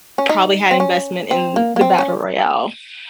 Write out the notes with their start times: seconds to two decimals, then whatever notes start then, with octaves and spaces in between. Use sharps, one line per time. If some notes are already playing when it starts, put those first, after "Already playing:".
0.18 C#4
0.29 D#4
0.71 C4
0.80 C#4
1.31 C4
1.56 A#3
1.76 A#3
1.81 C4
1.98 C#4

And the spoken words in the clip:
probably had investment in the battle royale.